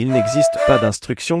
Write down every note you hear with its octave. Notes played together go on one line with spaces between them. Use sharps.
E5
D5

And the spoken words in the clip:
il n'existe pas d'instruction